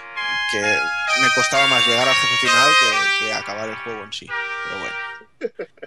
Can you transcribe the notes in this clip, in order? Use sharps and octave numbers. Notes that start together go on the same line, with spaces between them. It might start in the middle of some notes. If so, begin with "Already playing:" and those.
Already playing: A#3 C#4 F4
G#5 C6
F5 G#5
D#5 G5
C4 G4 C#5 F5
A#4 C#5
C5 D#5
G4
G3 C#4 G4
G4 A#4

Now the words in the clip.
que me costaba más llegar al jefe final que, que acabar el juego en sí. Pero bueno.